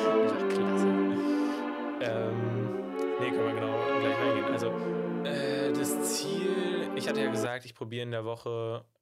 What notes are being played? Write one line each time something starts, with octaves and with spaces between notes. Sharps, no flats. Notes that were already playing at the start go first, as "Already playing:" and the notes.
Already playing: A3 C4 E4 A4 C#5
G3 B3 D4 F4
B3 D4 F4 G#4
G3 C4 D#4 F#4
C#4 F#4 A4
C#4 F4 G#4 C#5
D3 F3 A#3
D3 F#3 A#3 D4
G3 A#3 D4 G4 C5
A3 C4 E4 G#4